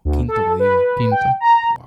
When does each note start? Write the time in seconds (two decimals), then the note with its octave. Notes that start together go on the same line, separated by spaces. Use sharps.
0.05 D2
0.28 A4
0.59 B4
1.11 G5
1.40 A#5